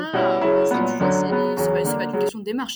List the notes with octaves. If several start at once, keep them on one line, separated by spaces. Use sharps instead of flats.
B2 G3 C#4 E4
C#3 F#3 C#4 E4
A#2 F#3 B3
F#2 D3 F#3
C#3 F#3 B3
E2 C#3 F#3
D3 A#3 D4
C#3 F#3